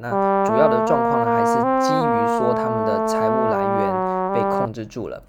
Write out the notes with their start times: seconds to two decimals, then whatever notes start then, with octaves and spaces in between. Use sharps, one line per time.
0.12 G3
0.49 A3
0.87 A#3
1.25 A#3
1.63 C4
2.01 A#3
2.39 A3
3.53 G3
3.90 F#3
4.29 G3